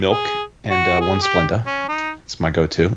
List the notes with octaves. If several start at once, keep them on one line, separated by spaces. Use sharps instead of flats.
G#4
F#4
G#4
G4
C#4
D#4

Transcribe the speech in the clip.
milk and uh, one Splenda. It's my go-to.